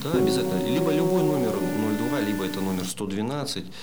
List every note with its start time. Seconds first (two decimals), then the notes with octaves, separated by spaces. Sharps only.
0.14 D#3 F#3 C4 F#4
1.53 D4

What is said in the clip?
Да, обязательно. Либо любой номер 02, либо это номер 112,